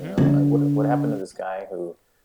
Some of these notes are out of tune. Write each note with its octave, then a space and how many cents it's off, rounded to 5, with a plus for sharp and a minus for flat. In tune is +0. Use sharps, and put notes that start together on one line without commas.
D3 -40